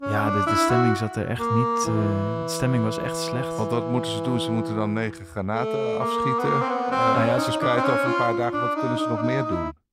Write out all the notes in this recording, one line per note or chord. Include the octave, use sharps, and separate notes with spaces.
C#4
D4
E4
F#4
A#3
E3
A3
A#3
B3
A#3
C4
B3
C4
C#4
D#4
D4
C4
C#4
F4
D4
D#4
D#4
D4
D#4
D#4
E4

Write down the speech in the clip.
Ja, de, de stemming zat er echt niet. eh, de stemming was echt slecht. Want wat moeten ze doen? Ze moeten dan negen granaten afschieten. Nou ja, verspreid over een paar dagen. Wat kunnen ze nog meer doen?